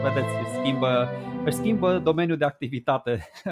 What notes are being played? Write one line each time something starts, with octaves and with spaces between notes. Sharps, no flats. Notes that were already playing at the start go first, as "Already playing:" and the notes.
Already playing: A2 E3 A3 C5 E5
C3 G3 B3 C5 E5
B4 D5
E2 C3 G3 B3 G4 B4